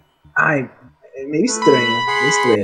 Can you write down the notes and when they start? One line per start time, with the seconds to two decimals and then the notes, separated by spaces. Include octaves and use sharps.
1.47 A3 B4
1.62 B5
2.07 G#4 F#5 C6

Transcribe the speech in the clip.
Ai. é meio estranho, meio estranho.